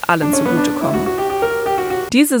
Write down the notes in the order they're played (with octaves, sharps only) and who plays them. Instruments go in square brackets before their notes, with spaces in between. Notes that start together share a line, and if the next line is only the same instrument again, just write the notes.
[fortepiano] D4
C#4
B3
D4
E4
F#4
F#4
G4
G4
A#4
G4
F#4
F#4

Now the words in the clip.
allen zugutekomme. Diese